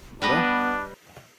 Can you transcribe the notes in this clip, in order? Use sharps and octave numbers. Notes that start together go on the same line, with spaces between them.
G3 B3 D4 B4 D#5